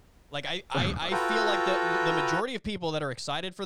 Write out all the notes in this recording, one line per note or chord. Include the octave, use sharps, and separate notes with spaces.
F4 F#4 A4 B4 G5 A#5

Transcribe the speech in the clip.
Like I, I, I feel like the the majority of people that are excited for